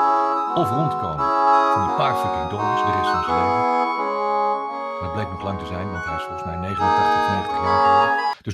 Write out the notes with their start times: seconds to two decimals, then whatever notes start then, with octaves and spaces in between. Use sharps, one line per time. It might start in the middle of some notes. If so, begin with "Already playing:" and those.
Already playing: C#4 E4 G#4 E6
0.36 D#6
0.46 G#3 B3 F#4 E6
1.17 C#4 E4 G#4 E6
1.47 E6
1.52 D#6
1.87 A#3 C#4 F#4
2.57 G#3 D#4 F#4
3.07 F#6
3.14 E6
3.20 D#6
3.27 B3 E4 G#4 C#6
3.97 G#3 C#4 G#4
4.68 A#3 C#4 G#4
5.38 G#3 B3 D#4
5.95 F#6
6.07 C#4 F#4 E6
6.67 E6
6.78 A#3 D#4 G#4 D#6
7.48 A#3 C#4 G#4 C#6
7.65 B5
7.84 A#5
8.01 G#5
8.18 B5